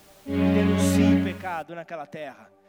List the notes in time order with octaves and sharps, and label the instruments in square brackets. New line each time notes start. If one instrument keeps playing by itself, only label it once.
[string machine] F#2 G#3 C#4